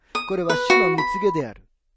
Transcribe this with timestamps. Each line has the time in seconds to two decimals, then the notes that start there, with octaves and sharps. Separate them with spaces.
0.15 D#6
0.49 B4
0.70 F#4
0.98 B5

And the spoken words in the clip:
これは主の蜜げである。